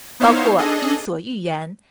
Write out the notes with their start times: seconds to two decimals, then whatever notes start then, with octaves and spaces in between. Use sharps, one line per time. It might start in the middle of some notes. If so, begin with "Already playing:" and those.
0.20 B3 D#4 E4 C5 C#5 F5
0.58 D4 G#4 A4 D#5